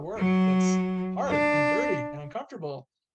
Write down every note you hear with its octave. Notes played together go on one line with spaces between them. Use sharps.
F#3
D4